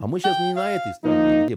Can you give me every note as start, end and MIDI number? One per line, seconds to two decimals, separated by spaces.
0.24 0.51 79
0.56 0.92 77
1.04 1.39 53
1.04 1.45 58
1.04 1.45 63